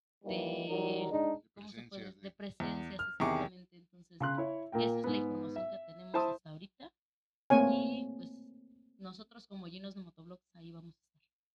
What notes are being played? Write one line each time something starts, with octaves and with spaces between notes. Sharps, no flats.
D#3 E3 F#3 G3 A#3 D#4
F#3 G3 D#4 A#4
G#3 D4 D#4
E2
F6
E2 C3 D#3 G#4 C#6 D6
C#3 C6 F#6
E4 C#5
A#2 A#3 G5
G#2 B3
E5
E4 C5 E5 A5 C6 D#6
A3 A#3 C4 C#5 G#5